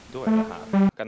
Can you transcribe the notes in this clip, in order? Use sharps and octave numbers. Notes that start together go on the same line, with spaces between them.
A3
G3